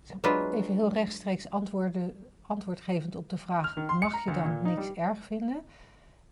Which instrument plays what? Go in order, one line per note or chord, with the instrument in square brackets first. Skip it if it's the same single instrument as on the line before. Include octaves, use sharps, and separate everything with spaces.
[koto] F#3 G#3 D4 F4 B4
[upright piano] F6
D#3
C6
C#7
A#5
D2
A#2
D#4
G3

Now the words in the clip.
even heel rechtstreeks antwoorden, antwoordgevend op de vraag, mag je dan niks erg vinden?